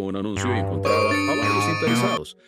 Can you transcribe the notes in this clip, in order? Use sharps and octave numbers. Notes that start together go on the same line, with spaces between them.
G2
A#4 C5 C#5 C#6 D#6 D7
D4 A6 C#7
G#2 C#6 D#7
B2 A#3 C#7 G7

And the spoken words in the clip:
un anuncio y encontraba a varios interesados,